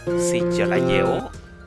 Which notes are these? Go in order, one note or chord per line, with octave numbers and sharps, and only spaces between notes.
F3
F3
C3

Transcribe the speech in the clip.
Si yo la llevo,